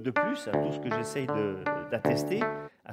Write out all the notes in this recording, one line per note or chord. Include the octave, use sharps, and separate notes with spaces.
D4
D2
A3
D3
D4
D2
A3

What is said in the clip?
de plus à tout ce que j'essaye d'attester, à